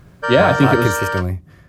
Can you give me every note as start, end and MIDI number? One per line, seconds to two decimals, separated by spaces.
0.23 1.19 70
0.23 1.19 74
0.23 1.19 91